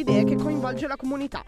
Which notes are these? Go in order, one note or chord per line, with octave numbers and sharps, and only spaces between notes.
C3 G#3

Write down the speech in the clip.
idee che coinvolge la comunità.